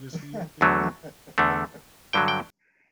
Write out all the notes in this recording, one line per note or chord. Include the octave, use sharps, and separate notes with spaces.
E2 D3 F#3 A3
E2 D3 A3
G2 D3 F#3 G5
G5